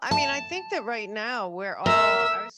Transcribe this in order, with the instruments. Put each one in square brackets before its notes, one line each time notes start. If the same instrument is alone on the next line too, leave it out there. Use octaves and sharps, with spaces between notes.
[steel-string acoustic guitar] A5
[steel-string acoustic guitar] A#4 [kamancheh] E5 E6